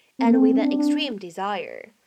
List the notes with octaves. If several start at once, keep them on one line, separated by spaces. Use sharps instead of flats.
C4
A#3
C4
C4
D4
D4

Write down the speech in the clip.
and with an extreme desire，